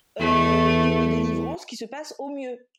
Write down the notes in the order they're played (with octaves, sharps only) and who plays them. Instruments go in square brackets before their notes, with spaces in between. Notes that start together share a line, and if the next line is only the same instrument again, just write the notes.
[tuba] E2 [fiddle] A3